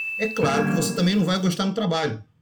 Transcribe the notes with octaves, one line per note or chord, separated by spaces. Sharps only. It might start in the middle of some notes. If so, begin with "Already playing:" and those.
Already playing: E7
D3 G3 A#3 C#4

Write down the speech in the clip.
é claro que você também não vai gostar no trabalho.